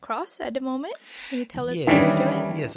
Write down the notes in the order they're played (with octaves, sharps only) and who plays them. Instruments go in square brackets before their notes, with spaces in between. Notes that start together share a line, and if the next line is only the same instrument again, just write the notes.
[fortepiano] D#3 C#4 D4 [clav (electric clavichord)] E3 G3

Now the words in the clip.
Cross at the moment. Can you tell us what you're doing? Yes,